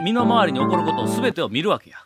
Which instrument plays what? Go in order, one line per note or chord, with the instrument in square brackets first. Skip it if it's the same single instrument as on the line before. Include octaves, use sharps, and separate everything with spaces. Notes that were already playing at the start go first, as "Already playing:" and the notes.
Already playing: [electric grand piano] G5
A2 G3
A2 G3 C6
A5
A5
A2 G3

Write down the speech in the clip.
身の回りに起こることを全てを見るわけや。